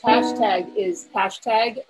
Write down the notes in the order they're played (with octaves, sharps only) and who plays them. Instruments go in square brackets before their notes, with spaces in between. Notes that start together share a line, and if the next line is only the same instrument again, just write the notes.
[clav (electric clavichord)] B3 D#4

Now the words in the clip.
hashtag is hashtag